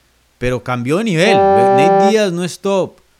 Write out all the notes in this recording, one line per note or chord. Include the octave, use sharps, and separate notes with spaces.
G3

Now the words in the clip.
Pero cambió de nivel. Nate Diaz no es top.